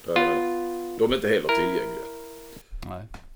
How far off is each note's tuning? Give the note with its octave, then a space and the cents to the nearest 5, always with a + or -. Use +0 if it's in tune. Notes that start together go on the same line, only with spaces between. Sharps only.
B3 +5 F4 +0
E4 +5 A#4 +0